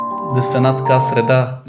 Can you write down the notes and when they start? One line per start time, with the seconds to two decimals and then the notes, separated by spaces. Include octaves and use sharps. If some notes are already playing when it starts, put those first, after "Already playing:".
Already playing: A#2 D4 E4 C6
0.11 G3
0.30 G3
0.48 D4
0.67 A4
0.85 A#3 A#5
1.05 A#3